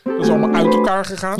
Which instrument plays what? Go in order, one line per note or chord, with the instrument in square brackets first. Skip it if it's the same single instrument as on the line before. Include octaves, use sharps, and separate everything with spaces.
[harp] C4 G4 A4
A3 F#4 G4 G#5
D6
D4
B4 C5